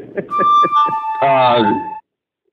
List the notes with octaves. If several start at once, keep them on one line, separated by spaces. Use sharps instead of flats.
D6
A5
A5